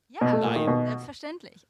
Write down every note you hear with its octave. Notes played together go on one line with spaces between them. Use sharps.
B2
A3
A#2
D#3
B2